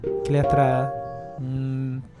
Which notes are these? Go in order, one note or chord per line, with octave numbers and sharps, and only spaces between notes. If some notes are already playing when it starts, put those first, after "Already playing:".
G4 A#4
C#5 F5